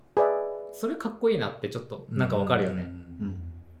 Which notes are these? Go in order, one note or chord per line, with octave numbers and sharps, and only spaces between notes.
G#4 B4 D5 E5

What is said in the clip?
それかっこいいなってちょっとなんかわかるよね、うん